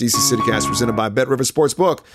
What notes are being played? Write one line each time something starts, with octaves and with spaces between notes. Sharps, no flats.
C#3 C#6
C#6
C#2
C#6